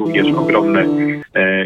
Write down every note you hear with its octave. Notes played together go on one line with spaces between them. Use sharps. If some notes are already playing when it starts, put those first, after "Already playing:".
E3
D3
E3
D3